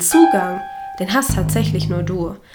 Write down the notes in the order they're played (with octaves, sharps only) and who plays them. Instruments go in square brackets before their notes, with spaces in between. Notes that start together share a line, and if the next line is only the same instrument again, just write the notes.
[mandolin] G5 G#5 G6
[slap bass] G#1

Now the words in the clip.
Zugang den hast tatsächlich nur du.